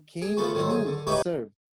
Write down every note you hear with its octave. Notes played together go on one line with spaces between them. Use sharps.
G#4
F3 A3 B3 F#4
D3 D#3 F#3 C4
G#4
D3
D#4 F#4 G4 B4 C#5 E5